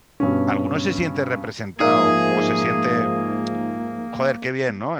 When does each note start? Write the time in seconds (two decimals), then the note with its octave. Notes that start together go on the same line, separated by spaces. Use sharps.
0.20 G2 B2 C#4
1.80 G#2 F3 A#3 D#4 G#4 A#4 E5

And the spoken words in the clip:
¿Alguno se siente representado o se siente, joder, qué bien, ¿no?